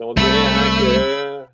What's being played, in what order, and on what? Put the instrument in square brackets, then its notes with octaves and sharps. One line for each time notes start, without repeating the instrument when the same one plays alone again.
[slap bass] C2 [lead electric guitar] A3 [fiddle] B5 E6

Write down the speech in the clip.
On dirait hein, que.